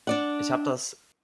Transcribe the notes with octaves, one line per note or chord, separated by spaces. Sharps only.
D4 D5 F#5